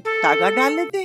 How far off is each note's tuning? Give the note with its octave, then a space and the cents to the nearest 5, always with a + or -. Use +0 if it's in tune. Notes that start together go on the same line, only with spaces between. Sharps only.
A4 +5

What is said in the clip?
तागा डाल लेते